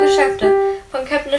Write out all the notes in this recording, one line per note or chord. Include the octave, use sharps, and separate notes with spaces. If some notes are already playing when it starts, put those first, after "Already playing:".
Already playing: G4
G4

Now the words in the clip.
Geschäfte. Von Kepner